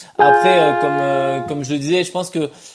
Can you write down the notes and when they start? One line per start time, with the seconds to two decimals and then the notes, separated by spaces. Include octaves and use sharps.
0.19 F4 G#4 G#5 G6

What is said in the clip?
Après, euh, comme euh, comme je le disais, je pense que